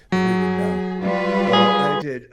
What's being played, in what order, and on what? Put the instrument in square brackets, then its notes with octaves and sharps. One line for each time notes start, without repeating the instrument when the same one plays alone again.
[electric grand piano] F#3 [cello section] G#4
[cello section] G3 F4 B4
[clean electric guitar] G#4